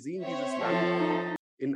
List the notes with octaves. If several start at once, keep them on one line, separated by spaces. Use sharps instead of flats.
C4 C#5 E5
F3 A4
D#4